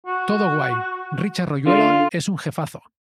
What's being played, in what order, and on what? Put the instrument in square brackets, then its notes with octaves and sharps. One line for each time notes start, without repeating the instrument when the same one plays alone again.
[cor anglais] F#4
[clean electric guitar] D3 [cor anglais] F4